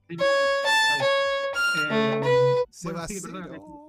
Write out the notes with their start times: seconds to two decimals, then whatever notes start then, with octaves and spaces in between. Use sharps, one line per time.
0.19 C#5
0.66 A5
1.02 C#5
1.55 F6
1.91 A3
2.23 B4